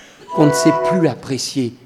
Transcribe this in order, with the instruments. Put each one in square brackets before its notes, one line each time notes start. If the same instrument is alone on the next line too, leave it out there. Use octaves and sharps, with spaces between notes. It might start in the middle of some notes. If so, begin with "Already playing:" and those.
[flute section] F#4 B4 E5 B5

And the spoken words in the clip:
qu'on ne sait plus apprécier